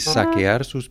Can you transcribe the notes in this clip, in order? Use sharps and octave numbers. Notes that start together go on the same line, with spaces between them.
D#3
C4
E4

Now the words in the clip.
saquear sus